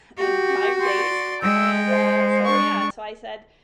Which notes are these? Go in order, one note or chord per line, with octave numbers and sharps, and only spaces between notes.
F#4 G4
D5 C6
G#3 G5 E6
C5
D4 C#6